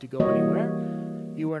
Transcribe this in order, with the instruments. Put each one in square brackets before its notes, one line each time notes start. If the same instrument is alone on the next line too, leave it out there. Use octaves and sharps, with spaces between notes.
[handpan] E3 G3 A#3 F#4 C#5 D#5